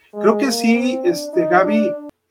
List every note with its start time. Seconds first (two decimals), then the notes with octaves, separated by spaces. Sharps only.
0.14 G#3
0.43 A#3
0.73 C4
1.03 D4
1.33 D#4
1.63 D4